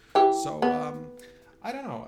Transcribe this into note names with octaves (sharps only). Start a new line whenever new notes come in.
E3 G4
B3